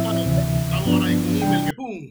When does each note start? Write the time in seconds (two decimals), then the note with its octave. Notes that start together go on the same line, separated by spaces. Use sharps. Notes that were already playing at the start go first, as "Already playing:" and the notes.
Already playing: A2 F3 C4 E4 E5
0.26 D2 C3 E3
0.84 G2 F3 B3 D4
1.42 C3 E3 G3 D4 G5